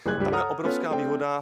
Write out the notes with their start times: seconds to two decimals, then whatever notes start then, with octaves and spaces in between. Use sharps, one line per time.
0.06 F#1 G3 G#4 F#6 G#6
0.18 C#2 G2 G3 G4
0.31 A4 C#5 F#5 A#5 D#6 F6
0.64 B3 C#4 F4 A4 B4 C#5
0.91 A3 C4 D4 C5 G5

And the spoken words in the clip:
Tam je obrovská výhoda